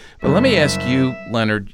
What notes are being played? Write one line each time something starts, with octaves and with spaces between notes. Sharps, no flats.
F#1 F#3 G3 E5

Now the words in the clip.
but let me ask you, Leonard.